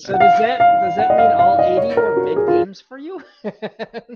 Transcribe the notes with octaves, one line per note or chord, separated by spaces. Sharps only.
F#5
F5
F5
F#5
D#5
F5
F5
D#5
C#5
A#4
F#4
G#4
F4